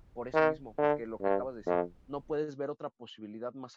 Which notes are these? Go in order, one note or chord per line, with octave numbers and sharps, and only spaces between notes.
D#3
D3
G2
F2